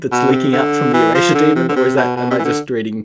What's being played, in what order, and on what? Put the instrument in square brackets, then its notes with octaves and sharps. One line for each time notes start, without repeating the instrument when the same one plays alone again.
[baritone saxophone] B2
D3
C3
D3
E3
F3
D3
C3
D3
C3
B2
B2
C3
E3
D3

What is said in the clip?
that's leaking out from the erasure demon, or is that am I just reading